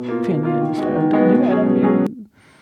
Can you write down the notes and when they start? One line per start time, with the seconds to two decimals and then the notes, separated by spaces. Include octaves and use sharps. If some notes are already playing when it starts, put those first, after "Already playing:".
Already playing: B2
0.08 A#3 F4
0.26 B2
0.43 A#3 F4
0.61 D#3
0.78 G#3 B3 F#4
0.96 D#3
1.13 G#3 B3 F#4
1.31 B2
1.48 F#3 C#4 G#4
1.66 B2
1.83 F#3 C#4 G#4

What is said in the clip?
kvinnliga investerare. Och nu är de ju